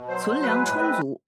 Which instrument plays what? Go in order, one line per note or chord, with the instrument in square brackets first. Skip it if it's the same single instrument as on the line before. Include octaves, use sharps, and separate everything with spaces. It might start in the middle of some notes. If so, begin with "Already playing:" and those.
Already playing: [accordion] B2
F#3 C5
F#3
G#3 B4
A2
C4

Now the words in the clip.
存粮充足。